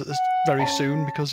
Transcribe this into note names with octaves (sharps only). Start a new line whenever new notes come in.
F#5
C#4 A5